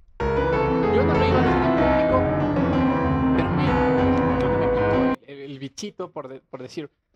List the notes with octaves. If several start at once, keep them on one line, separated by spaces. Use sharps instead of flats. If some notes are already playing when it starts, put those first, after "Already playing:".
C#2 A#4
C#3 E3 B4
C2 A4
C3 E3
F1 G#4
E2 C#3 E3
F1 A4
E2 C3 D#3 F#4
C2 F4
C3 E3 E4
C2 D#4
C3 E3
F#1
F#2 D3
G1 D4
F2 C3 E3 C#4
D#2 C4
C#3 E3
D2
C3 D#3
G1
F2 D3
C2 B3
C3 D#3
F#1 C4
E2 C#3 E3
A1 B3
G#2 E3
A1
G#2 E3
C4